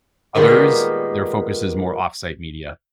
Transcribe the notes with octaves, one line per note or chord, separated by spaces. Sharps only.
A#2 D#3 G3 G#3 A#3 B3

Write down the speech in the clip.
Others, their focus is more offsite media